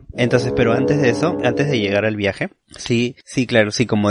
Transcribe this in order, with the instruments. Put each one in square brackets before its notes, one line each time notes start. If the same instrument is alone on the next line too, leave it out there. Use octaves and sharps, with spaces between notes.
[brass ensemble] C#2 G2